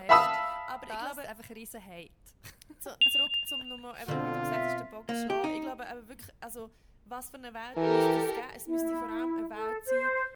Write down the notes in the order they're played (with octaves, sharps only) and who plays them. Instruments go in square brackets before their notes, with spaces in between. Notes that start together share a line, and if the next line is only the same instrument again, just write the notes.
[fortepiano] E5 F5 A5 B5 D#6 E6
[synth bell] F7
[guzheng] B2 C4 [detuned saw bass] D3 [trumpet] F4
[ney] E5
[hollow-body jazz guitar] A#3
G4
D#4
[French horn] E3 [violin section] G4 A4 A#4
[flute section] E4
A4
C5